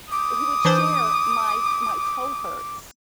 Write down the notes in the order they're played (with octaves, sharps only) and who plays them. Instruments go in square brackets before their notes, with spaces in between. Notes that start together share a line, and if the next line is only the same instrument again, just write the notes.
[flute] D6 [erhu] D#6
[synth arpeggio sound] E3 D4 C5